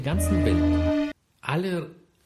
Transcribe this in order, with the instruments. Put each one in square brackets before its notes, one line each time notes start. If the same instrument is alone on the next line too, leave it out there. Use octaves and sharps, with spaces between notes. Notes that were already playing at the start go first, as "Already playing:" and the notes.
[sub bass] E2 [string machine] D4 D#5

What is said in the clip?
ganzen Welt, alle